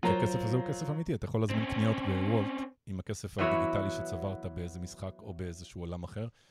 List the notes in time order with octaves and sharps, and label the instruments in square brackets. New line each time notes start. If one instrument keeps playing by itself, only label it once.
[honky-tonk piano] F#3 [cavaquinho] F4 A#4 C5
[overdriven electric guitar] C4 C#4
[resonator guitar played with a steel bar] E3 F#3 B3 E4 F#4 C#5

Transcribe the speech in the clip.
כי הכסף הזה הוא כסף אמיתי, אתה יכול להזמין קניות בוולט עם הכסף הדיגיטלי שצברת באיזה משחק או באיזשהו עולם אחר,